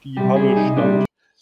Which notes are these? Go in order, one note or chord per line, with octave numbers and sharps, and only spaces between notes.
C2 C3 G3 G4
G#4
D#4
C2 C3 G3 D4